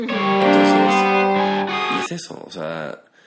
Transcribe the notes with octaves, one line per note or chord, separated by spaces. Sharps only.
G3 A#3 C#5
A#3 C4 D4 G4
B3 C5
G2 G#5
F#4 G#4 D#6